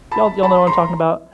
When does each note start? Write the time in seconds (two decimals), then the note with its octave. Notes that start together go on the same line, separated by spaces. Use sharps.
0.11 A5 B5
0.43 A5 B5
0.67 A#5 C6